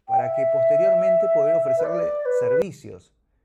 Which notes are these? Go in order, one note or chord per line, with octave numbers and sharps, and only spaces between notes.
G5
E5
B4
D5
B4